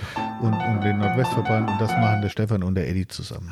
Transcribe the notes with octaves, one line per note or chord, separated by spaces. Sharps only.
A2 A5
F3
A5
F#5
A1
F#5
F3 F#5
A5
A1
F#5
A2
A5
F3 F#5
F5
F#5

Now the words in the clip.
und, und den Nordwestverband und das machen der Stefan und der Eddie zusammen.